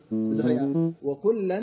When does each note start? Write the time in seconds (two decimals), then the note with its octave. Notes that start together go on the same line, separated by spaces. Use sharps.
0.11 A2
0.43 B2
0.59 C#3
0.74 E3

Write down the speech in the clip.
ብድሕሪያ